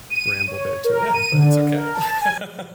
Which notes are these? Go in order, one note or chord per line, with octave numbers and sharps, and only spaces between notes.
D#7
C#5
A#4
D#7
D3
A#4
A5
G#5